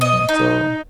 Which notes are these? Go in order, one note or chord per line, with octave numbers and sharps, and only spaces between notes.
D#5
D#4